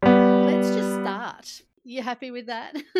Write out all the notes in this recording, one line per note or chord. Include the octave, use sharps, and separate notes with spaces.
G3 B3